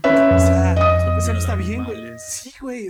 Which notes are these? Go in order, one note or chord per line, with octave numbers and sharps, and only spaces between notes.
C#4 B4 E5
F2
D#5 D#6